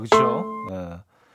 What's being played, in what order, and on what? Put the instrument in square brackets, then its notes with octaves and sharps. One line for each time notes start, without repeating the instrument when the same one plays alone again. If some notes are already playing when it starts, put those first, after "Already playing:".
[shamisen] A3 [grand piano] C6